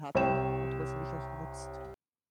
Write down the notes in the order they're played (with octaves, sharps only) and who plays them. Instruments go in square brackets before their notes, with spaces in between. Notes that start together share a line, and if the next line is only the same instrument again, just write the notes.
[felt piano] C2 C#5 G5 E7